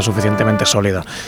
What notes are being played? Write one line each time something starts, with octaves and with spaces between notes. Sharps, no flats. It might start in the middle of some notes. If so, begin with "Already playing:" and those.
Already playing: B3 E4 G4
D4 D5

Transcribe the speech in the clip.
suficientemente sólida.